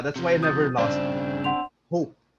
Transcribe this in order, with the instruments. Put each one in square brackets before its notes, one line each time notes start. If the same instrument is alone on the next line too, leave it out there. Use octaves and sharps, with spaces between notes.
[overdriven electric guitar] C3 F3
[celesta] D#6 G6 A6
[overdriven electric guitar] G2 C#3 [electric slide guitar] C4 D4 [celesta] C5 D5
[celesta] F#5 C6 F7